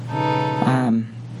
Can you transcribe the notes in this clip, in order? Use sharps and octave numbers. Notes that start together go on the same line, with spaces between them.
C#3 D#4 A4 B4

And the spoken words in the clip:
Um,